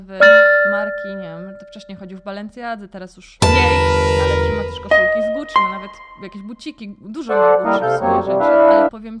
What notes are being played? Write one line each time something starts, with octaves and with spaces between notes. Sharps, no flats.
D5 F6 A6
G1 E2 A#4 B4 A5
D#5
C6
A4 C5 D5 F#5
G3 A#3 E4 A#4 D#5 F5
C3 A4 F5 G6
F#2 G3 A#3 C4 C#5
C3 G3
D4 E4 B4 E5 F5